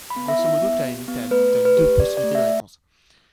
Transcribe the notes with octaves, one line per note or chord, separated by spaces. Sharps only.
B5
B3
E5
E4
E5
B3
G4
B3
A3 B4
A3
B4
G4
G4 D5
D5
A3
E5